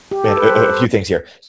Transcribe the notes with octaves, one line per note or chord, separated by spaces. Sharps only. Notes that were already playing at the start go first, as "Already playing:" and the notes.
G4
A4
B4
G3 C5